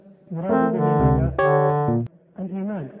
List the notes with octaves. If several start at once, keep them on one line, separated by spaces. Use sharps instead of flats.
A3 C4 A#4
D3
C#2 C3
D3 G4 C#5
A#2